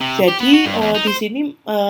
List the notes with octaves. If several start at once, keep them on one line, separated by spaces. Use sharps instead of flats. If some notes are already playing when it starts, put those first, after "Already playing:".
C3
G4
B3
F#4
G2
E2
D#4
C5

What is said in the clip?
jadi e, di sini